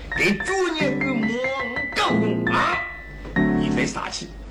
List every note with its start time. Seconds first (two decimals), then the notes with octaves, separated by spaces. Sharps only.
0.12 A#6
0.16 A6
0.40 A6
0.48 A#6
0.80 D3 G3 C4 B6
1.01 C7
1.23 B6
1.44 C7
1.60 B6
1.76 B6
1.92 B6
2.08 A#2 F3 G#3 C4 E4 B6
2.47 A6
2.59 A#6
2.73 B6
3.36 D3 F#3 A3 C4 A#6